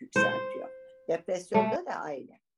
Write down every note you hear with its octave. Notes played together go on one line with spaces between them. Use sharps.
C5
A3